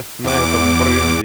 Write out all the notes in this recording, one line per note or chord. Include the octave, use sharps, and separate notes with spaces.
E2 D6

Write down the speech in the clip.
на этом бренде